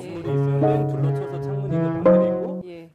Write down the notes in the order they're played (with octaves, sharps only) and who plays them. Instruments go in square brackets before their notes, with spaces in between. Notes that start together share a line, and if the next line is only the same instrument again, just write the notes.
[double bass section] C#3
[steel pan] D#4 A4 D#5 F#5
[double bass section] C#3
E3
[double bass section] F#3 [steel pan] E4 C5 D#5